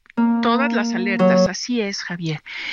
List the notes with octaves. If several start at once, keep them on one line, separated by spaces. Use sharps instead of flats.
A#3
F#3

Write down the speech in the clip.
Todas las alertas, así es, Javier.